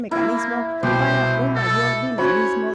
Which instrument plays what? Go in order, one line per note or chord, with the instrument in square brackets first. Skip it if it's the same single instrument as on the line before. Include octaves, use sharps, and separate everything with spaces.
[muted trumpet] A#3 [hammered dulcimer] E4
[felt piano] C2 B2 [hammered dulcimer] G4 [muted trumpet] C5
[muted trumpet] A4
[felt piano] C#4 F#4 C5 [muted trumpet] C#5 [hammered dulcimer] B5